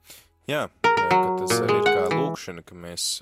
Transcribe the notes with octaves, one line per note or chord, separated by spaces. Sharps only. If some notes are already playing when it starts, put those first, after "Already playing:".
A#4
A#4
F#3
A#2
G#3
F#5
E3